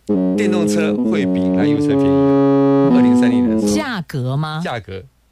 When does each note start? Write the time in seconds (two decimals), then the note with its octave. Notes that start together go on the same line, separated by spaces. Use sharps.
0.09 G#2
0.15 F#2
0.35 G#2
0.98 B2
1.04 A2
1.12 G#2
1.21 F#2
1.63 D3
1.77 D3
1.91 C#3
2.90 B2
3.32 B2
3.47 A2
3.62 G#2